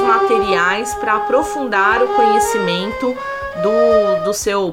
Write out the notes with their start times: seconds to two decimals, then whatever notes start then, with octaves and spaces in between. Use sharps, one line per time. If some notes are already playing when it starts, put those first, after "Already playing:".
Already playing: G4
0.63 G#4
1.72 G4
2.09 G#4
2.46 A#4
2.82 C5
3.18 C#5
3.55 D#5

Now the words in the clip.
materiais para aprofundar o conhecimento do, do seu